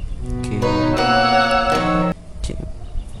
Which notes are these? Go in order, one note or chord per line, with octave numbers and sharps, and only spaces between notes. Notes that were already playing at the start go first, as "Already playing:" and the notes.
B2
D#4 B4 C#5
F2 A#3 C#5 F#5 E6
D#3 F3 C#5